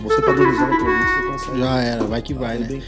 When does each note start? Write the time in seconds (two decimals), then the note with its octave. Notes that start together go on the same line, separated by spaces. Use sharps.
0.10 A4
0.22 A4
0.28 F#4
0.41 F#4
0.45 E4
0.58 D4
0.72 E4
0.84 F#4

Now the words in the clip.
Você padronizando o produto, você consegue. Já era, vai que vai, né?